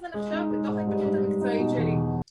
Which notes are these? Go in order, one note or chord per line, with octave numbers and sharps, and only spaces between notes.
G#3
D#4
G#3
G#2
G2
G2
G2
D#4
B2
E2
E2